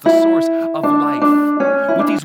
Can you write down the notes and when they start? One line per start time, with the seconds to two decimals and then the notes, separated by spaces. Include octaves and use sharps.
0.06 E4
0.83 D4
1.22 D4
1.60 C#4
1.89 E4
1.99 D4